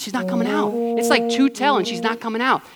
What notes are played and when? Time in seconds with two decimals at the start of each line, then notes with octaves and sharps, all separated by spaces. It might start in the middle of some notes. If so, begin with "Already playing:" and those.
0.17 F#3
0.45 G#3
0.72 A#3
1.56 G#3
1.85 A#3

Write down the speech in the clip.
She's not coming out. It's like two tell, and she's not coming out.